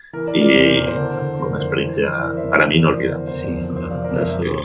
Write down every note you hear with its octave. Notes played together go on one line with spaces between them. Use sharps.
E3 A#4
A#4 D5
E3
A#4 D5
E2 C5
C5
E2 A#4
C5
D3
D3
F2 A#4
F2 C5
E3
E3
E3 A#4 D5
C5 E5
F2
E2
A#4 D5
E2
C5
D3 A#4
E2 C5
D5
F2 C5
A#4
F2
C5
C3 D5 F5
A#4 D5
F2
C5 E5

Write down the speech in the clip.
y fue una experiencia para mí inolvidable. Sí, eso...